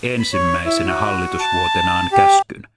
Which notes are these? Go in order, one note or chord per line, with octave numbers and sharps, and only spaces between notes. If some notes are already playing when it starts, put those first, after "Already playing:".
B5
C#5
E4
F#4
A5
G4